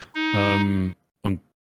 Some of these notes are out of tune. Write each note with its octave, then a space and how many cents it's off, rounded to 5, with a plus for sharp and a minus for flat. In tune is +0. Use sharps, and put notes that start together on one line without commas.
D#4 +15